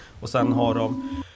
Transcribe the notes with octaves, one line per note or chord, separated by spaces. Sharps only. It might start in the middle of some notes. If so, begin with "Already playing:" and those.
C4 C#4 D#4 B5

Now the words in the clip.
och sen har de